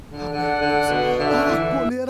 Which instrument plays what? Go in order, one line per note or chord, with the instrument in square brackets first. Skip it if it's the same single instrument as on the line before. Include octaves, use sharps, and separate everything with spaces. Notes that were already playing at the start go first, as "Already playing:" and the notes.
[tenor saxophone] D3
[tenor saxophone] D3 [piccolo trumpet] F#5
[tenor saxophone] D3
B2
[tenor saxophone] D3 [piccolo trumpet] E5
[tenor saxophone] E3